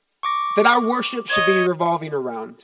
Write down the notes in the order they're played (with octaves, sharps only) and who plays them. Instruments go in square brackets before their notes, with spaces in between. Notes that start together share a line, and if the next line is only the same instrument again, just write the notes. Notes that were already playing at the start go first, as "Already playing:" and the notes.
[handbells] C#6 D6 A#6
[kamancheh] C#5 D#5 [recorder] G#6